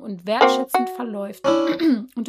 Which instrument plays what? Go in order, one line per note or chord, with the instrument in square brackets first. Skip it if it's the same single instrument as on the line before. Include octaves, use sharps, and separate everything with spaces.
[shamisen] A#3 C4 F#4
F#4
[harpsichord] C#4 D4 E4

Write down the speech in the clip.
und wertschätzend verläuft und